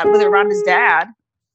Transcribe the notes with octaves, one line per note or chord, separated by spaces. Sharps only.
G#4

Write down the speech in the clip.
with around his dad.